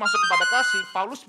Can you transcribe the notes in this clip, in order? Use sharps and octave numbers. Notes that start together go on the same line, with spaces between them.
F6
D#6
G6
C6
F#6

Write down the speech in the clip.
masuk kepada kasih, Paulus